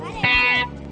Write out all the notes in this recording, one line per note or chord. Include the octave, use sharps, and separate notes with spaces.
B3